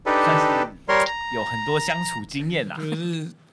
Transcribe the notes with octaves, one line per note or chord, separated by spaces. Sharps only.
D4 D#4 G4 A4 B4
G3 A#4 C#5 C6
A#5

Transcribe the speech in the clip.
算是有很多相处经验啦，就是